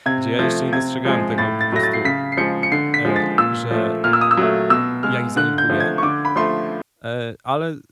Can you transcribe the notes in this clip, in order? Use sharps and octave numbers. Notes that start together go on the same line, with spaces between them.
C3 G#6
F3 A3
C3 G#6
F3 G#3
A2 A6
A6
F#3 A3 A#6
A6
C7
C#3 B6
C7
F3 G#3 C#7
C#7
D3 C7
B6
F3 G#3
A6
A#2 E6
F3 A3
A#2 F6
E6
D#6
E6
F#3 A3
B2 E6
G#3 F6
D3 F#6
G6
F3 A3
G#6
C#6
D3 D6
B5
F3 A3 C6